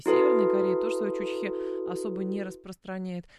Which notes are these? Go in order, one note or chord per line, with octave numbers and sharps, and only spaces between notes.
E4 F#4 A4 B4